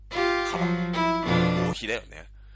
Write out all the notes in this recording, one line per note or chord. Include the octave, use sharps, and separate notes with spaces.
F4 G4
F3 F#3
E4
F2 B2 D4